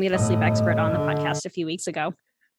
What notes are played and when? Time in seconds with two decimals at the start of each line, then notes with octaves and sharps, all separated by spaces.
0.13 G1 A2 D#5 F#5
0.92 D3